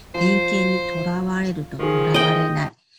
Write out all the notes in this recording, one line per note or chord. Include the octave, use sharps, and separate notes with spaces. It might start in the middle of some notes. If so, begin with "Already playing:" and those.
F3 C5
D#3 F3 G#4
D#5 G5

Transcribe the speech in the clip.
偏見にとらわれるととらわれない。